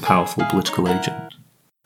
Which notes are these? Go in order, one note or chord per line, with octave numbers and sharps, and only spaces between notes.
G#4 A4 G#5
E4 G#4 F5
D#4 C#5
E4 A#4 F#5